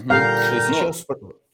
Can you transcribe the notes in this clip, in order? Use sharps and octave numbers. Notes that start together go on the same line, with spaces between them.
A#2 D3 G3 A#4 F5 A#5 G6